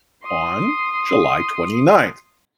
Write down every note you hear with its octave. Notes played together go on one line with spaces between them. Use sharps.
C6 D#6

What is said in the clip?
on July 29th.